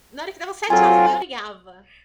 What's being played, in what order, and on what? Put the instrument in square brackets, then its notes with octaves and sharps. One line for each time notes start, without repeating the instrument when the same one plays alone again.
[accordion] F#3 C4 F4 [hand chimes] A4 G#5